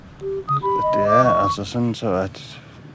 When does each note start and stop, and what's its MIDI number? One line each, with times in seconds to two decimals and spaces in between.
0.21 0.39 67
0.48 0.61 49
0.48 0.57 87
0.62 0.79 67
0.62 1.05 83
0.81 1.39 75
1.07 1.22 86
1.25 1.52 85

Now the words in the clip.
At det er altså sådan så, at